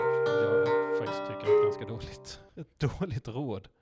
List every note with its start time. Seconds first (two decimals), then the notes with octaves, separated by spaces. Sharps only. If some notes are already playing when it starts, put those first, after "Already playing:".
Already playing: C3 A#4
0.26 D4
0.66 C3
1.06 G3
1.46 C3 G#4